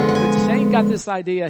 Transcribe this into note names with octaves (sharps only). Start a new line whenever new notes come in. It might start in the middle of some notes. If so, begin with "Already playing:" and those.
Already playing: D3 F3 G#3 B3
F#5
G#5